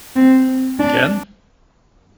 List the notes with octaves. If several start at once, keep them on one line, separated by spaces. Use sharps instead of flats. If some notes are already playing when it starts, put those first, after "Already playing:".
C4
D4